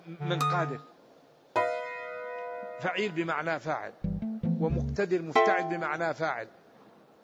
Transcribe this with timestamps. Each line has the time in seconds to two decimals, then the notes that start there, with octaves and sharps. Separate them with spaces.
0.20 D3
0.41 D#6
1.56 B4 D#5 F5
4.04 G1 E3 G3
4.22 A3
4.43 E3 F3 A3 B3
4.69 C#2 C#3 F3 A#3
5.35 F4 A4 E5 G5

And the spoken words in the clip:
من قادر. فعيل بمعنى فاعل ومقتدر مفتعل بمعنى فاعل.